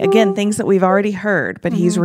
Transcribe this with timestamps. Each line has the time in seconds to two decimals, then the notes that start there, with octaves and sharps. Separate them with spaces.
0.01 G4
0.89 C5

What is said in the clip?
Again, things that we've already heard, but he's mm-hmm.